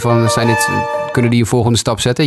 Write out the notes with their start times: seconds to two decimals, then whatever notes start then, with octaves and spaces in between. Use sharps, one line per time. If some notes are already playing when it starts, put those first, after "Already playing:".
Already playing: A#4
0.10 D5
0.26 D5
0.43 A5
0.94 D5